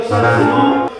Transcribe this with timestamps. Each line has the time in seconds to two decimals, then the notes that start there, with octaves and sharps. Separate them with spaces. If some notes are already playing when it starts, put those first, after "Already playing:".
0.10 G#2
0.22 A#2
0.39 D4
0.53 C#4
0.70 F4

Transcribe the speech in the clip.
sea el Señor,